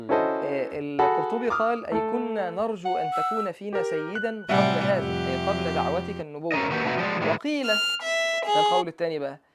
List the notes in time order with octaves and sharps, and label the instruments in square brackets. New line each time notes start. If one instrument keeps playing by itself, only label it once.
[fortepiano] C#4 E4 F#4 A4 C5 D#5
F#4 G#4 A4 F#5 B5
D6 D#6 F6
A3 A4
[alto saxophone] F#5
[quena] E6
[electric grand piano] G4 A#4
F#6
[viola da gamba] A2 C3 G3 [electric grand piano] E5 F#5 G#5
[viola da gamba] F2 G4
[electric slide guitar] C#4 A#4 D#5
D#3 A#3 D#4 F#4 G4 B4
C3 A3 D#4 F#4 B4
F3 G3 G#3
A2 D#3 E3 G#3
[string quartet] F6
E5
G#4